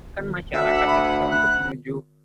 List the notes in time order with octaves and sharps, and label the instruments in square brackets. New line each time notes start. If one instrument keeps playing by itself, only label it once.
[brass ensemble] D2 F#5 [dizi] E5
[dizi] B5
F#6